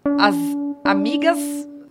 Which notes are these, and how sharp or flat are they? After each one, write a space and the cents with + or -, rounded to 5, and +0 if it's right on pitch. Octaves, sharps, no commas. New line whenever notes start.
D4 -45
D4 -30